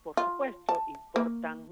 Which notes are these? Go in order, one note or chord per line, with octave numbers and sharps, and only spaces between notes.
F4
A5
A#3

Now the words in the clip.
por supuesto, importan